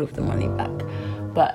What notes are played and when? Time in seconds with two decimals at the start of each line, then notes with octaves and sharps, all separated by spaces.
0.13 G1
0.76 G#2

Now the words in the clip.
of the money back. But